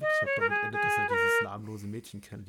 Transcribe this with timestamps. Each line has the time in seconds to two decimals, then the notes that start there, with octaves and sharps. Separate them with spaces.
0.01 D#5
0.25 C#5
0.40 A#4
0.49 G#4
0.72 G#4
1.09 B4
1.14 A#4